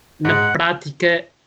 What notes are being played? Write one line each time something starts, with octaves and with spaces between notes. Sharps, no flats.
G#2 F#5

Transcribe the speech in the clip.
na prática,